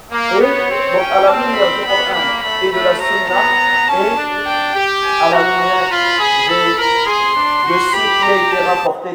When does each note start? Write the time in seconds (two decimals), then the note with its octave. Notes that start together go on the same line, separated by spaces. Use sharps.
0.12 A#3
0.40 B3 C#5
0.69 C4
0.98 C#4 G5
1.27 C4 A5
1.56 B5
1.85 B3 B5
2.14 A#3 B5
2.42 A3 B5
2.72 A3 B5
3.01 A3 A#5
3.29 B3 A#5
3.88 C#4 A5
4.16 D4
4.46 G5
4.75 G4
5.03 G#5
5.32 F#4 A#5
5.90 F4 B5
6.19 G#4
6.48 A4
6.77 A#4 B5
7.06 G#4 C6
7.35 D4
7.64 F#4
7.93 G4 B5
8.22 A#5
8.51 A5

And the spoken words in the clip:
et donc à la lumière du Coran et de la Sunna et à la lumière des, de ce qui a été rapporté